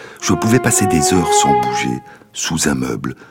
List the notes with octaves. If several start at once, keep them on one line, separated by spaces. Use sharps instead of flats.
F4
F#4
G#4